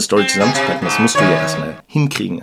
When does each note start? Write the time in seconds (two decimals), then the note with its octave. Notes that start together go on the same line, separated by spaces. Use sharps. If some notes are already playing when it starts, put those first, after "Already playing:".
0.16 C4
0.40 B2 G#4
0.54 C3
0.82 G#2 A3
1.15 D#3 C#5